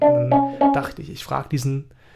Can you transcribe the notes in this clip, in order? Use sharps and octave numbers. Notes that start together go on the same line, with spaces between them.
D4
C#4
C#4